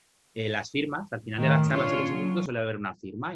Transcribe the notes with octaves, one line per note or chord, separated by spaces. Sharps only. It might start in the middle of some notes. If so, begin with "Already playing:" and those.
A2 D#3
A#2 C#4 D4 F4 C#5
F#3